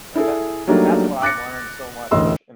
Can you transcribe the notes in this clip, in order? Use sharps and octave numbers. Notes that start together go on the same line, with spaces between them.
E4 G#4 A4
F#3 G3 A3 A#3 D4 D#4
D6 F#6 A6 A#6 C#7
E1 A1 D2 D#5 C6 E6